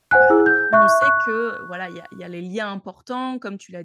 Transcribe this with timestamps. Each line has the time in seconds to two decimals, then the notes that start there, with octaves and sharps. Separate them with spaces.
0.11 C5 F#5 G#5 F#6
0.30 E4 G#4 E6
0.46 G6
0.73 E5 C#6 F#6
1.01 C#6 F#6